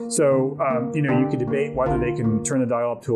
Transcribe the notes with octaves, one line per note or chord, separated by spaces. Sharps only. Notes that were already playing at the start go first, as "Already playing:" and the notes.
Already playing: A#3
D3
A#3
D3 D4 G4
A#3
D3 F4 A#4
A#3